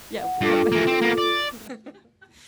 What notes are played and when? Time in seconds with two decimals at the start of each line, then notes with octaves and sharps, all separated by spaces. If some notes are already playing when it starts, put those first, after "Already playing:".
0.21 F#5
0.41 G2 F4 A4 D6
0.72 E3 A#3
0.87 C4
1.02 A#3 B3
1.18 D5